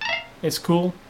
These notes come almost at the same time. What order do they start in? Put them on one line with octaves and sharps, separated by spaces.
A5 A#5 E5 F5